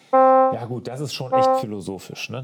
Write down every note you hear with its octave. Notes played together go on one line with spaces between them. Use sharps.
C4
C4